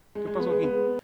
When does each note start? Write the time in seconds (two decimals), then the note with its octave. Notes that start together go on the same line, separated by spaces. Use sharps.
0.15 G#3
0.27 G#3
0.40 B3
0.51 G#3
0.64 B3